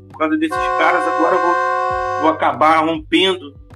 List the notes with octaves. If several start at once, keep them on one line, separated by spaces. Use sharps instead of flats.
F#4 C5